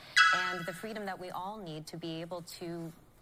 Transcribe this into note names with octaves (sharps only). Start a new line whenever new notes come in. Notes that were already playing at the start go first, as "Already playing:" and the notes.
E6 F#6 G#6 B6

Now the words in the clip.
And the freedom that we all need to be able to